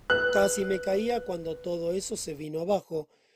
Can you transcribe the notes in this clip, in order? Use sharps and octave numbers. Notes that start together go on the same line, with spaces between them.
B4 F#6